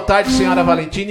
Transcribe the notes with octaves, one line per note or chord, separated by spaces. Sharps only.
C4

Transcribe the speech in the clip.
tarde, senhora Valentina